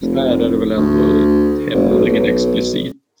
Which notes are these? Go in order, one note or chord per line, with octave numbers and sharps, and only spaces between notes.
F1
D2
F#1
B1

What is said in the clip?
här är det väl ändå tämligen explicit.